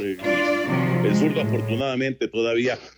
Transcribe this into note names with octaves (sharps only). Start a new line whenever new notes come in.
D4 F4 D5
C3 D#3 F3 F#3
G#3
A2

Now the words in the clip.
El, el, zurdo afortunadamente todavía